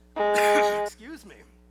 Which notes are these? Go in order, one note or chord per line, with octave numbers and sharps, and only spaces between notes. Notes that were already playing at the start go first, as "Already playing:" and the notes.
G#3